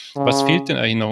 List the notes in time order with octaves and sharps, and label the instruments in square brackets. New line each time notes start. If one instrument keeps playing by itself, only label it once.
[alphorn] C#3